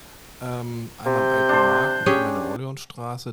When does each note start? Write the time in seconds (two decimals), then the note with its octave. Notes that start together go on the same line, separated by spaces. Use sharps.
1.06 C3 G6
1.49 D4 C5
2.06 C#4 G4 G#4